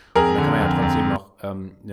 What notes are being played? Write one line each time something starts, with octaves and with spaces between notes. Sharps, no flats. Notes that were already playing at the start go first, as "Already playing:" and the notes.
F2 G#4 A#4
D3
F2
F2